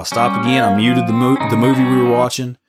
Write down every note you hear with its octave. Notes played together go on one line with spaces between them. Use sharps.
G3 C#4
A#3 C#4
F3
C4
C#4
C#3 D#4
D#4
G3 C4 C#4
F3 D#4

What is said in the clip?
I stopped again. I muted the mo- the movie we were watching,